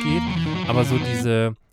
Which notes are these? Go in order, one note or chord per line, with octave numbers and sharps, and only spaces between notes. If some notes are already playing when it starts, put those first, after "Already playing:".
Already playing: A#3
E2
C#3 F#3
B2 E3
A#2 D#3
G#2 F#3
F#2 E3
D#3
C#3
D#3
B3